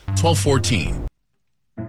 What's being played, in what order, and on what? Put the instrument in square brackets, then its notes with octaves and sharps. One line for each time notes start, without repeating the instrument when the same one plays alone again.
[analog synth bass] G2
[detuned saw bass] F2
[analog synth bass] F1 [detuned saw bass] A#1